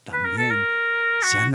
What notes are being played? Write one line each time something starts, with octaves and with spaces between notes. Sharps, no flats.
B4
A#4
A4
A#4
F#4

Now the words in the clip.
también sean